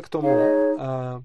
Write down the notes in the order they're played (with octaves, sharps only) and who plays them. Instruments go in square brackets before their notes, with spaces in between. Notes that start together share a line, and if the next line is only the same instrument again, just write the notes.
[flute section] D#4 G#4 C#5 F5
D#5